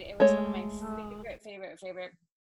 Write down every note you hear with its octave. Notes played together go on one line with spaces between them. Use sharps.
G#3 A3 C#5